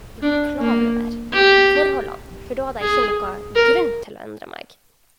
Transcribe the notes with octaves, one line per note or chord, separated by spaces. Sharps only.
D4
A#3
G4
G#4
A#4